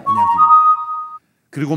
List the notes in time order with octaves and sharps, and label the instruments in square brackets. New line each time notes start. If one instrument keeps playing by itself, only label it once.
[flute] C#6
A#5
A#5
D#6
D#6